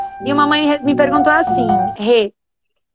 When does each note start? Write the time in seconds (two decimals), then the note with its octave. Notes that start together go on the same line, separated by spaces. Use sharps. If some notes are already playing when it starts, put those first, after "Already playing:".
Already playing: G5
0.20 A#2 G3
0.84 B2 F#3
1.04 F5
1.16 F#5
1.31 F#5
1.47 A2 F3 F#5
1.58 F5
1.69 F#5
1.79 G5